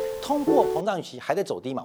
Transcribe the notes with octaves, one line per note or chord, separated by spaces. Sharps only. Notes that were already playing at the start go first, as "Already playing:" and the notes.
Already playing: A4 C5
F#4 A4